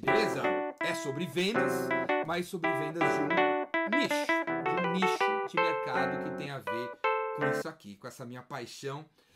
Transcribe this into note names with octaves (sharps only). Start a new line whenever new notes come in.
F#2 F#3 A3 C4 E4 G4
D4 F#4
E4
E2 C3 F#3 C4
E4
D4 F#4
E4 G4
F#2 D3 F#3 A3 E4 G4
E4
D4 F#4
E4
E4
D4
E4
E2 C3 E3 B3 E4
F#4 A4
C5
G4 B4
F#4 A4
G4 B4
A4 C5
F#2 F#3 C4
B4 D5
A4 C5
D3 A3 C4